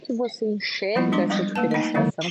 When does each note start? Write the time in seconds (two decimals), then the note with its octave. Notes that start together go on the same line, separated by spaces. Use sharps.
0.95 F3 G3 B3 E4 F4
1.12 G3 G#3 D4 C6 D6
1.31 G3
1.56 A3 A#3 B4 A5
1.71 D#4 D#5
1.94 D3 D#3 F#3 G#3 A#3 E4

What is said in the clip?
que você enxerga essa diferenciação